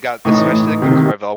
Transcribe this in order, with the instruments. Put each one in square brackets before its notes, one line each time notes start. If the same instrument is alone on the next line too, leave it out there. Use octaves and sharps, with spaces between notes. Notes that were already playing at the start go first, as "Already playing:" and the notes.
[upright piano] A2 E3 D#4
C3 D#3